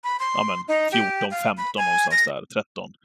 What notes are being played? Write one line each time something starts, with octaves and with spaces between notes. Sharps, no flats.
B5
C6
D#4
G4
F5
B5
G#5
A#6